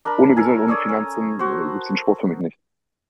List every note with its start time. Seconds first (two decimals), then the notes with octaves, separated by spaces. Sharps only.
0.05 D4 A#4 A5 B5
0.36 A4 A#4 G#5
0.68 C#5 D5 D#6 E6
0.89 C#4
1.39 F#4 C5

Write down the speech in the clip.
ohne Gesundheit, ohne Finanzen äh, gibt es den Sport für mich nicht.